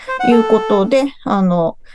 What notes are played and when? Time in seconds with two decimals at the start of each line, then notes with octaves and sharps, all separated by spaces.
0.08 C5
0.20 F#5
0.31 A4